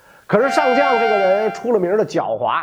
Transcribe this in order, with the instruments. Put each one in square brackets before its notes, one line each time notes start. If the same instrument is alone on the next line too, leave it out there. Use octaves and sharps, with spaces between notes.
[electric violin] F5 G5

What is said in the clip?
可是上将这个人出了名的狡猾